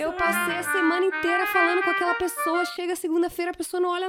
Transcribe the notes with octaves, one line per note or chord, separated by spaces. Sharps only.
G4
F4
D#4
D4
D#4
G4
G#4
G4
G#4
G4
A#4
D5
F5